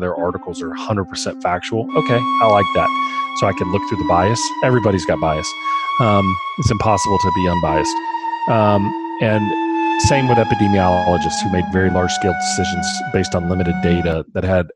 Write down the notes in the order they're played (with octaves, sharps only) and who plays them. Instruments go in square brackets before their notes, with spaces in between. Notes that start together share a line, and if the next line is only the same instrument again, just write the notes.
[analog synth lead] C#4
C4
[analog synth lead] C4 [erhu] C#6
[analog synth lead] D4 [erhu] B5
[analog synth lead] D#4
[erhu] C#6
B5
[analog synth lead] E4 [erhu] A#5
[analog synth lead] E4
[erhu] A5
A5
[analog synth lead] B3 [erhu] G#5
[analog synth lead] B3
B3
A#3
A3
A3
G#3
G3
[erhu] F#5
[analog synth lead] F3 [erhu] F#5
[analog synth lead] F#3
F3
F#3
F3
F#3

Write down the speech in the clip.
their articles are 100% factual. Okay, I like that. So I can look through the bias. Everybody's got bias. Um, it's impossible to be unbiased. Um, and same with epidemiologists who made very large scale decisions based on limited data that had